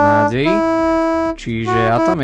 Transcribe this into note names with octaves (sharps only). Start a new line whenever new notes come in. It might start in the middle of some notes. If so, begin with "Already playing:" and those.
Already playing: D4
E4
F#4
E4